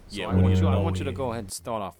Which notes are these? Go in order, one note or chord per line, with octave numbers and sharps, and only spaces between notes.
F#2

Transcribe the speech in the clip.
So Yeah, I what do want you you, I know want you to here? go ahead and start off.